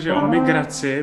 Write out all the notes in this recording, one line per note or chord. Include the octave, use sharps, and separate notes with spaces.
F#3
D4
G3
A#3
C4